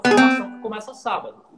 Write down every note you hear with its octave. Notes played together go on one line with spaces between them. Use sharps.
B3
G#4
C4